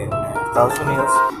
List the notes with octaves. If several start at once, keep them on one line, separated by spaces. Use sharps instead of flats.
E5
A#4
G#4
A5
A#4
C5
A#4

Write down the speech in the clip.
Estados Unidos,